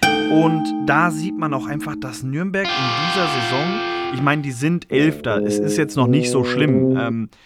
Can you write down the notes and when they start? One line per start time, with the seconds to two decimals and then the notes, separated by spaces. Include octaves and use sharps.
0.03 A3 D#4 G5
2.65 F4 G4
4.91 D2
5.30 G#2
6.00 B2
6.68 C3